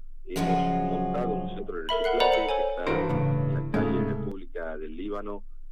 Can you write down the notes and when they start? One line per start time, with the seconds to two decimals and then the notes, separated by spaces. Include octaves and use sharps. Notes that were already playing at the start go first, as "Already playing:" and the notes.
0.36 F#2 C#3 F3 G#3 F4 F#4
1.89 A4 A#4 E5 B5
2.04 A4 A#4 F#5 F#6 C7
2.20 C5 D5 F#5 A#5 B5
2.32 A4 C#7 F#7
2.49 A4 C5 C#5 G#5
2.87 G2 E3 F#4 A#4 C5 D7
3.09 A2 C#3
3.74 C2 G#2 C#3 G#3 A3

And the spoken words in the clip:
Hemos montado un centro de reciclaje que está en la calle República del Líbano,